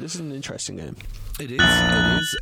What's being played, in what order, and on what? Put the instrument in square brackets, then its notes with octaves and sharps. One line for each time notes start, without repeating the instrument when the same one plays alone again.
[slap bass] A#1 E2 [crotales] F#6 A6 F#7